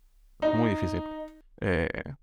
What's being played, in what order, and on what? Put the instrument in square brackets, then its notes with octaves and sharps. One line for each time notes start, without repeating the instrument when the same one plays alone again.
[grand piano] D#4